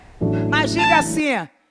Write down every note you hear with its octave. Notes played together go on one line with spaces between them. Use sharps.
A1 A2 F#3 A3 D4
A5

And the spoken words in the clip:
Mas diga assim: